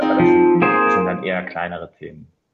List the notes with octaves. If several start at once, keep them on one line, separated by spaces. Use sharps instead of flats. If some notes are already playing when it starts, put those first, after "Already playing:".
Already playing: G#3 C4 D#4 F4
F3
A#3 G#4 C5